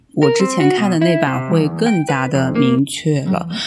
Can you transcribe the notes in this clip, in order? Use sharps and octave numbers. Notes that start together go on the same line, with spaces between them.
A#4
C4
F#4
B2
E4
C3
E2
G5
B4
F2
A#3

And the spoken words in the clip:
我之前看的那版会更加的明确了。